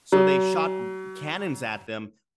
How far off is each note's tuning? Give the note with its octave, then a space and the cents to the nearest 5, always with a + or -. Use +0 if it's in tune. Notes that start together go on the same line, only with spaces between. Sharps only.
F#3 +35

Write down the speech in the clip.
So they shot cannons at them,